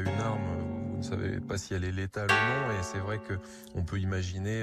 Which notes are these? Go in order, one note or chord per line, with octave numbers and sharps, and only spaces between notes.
G#2 C#3 A#3 G4 C#5 A5
A3 F#4 G4 C#5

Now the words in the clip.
une arme, vous, vous, ne savez pas si elle est létale ou non, et c'est vrai que on peut imaginer